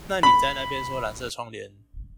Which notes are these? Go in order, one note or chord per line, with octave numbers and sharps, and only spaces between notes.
B5